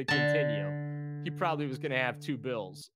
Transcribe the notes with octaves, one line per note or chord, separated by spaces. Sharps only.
D3 A5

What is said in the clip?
to continue, he probably was going to have two bills